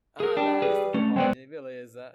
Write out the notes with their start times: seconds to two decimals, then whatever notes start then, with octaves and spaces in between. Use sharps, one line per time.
0.20 G#4 A#4
0.37 G3 D4
0.62 G#4 B4
0.94 A3 C#4
1.16 G#3 B3 C4 D5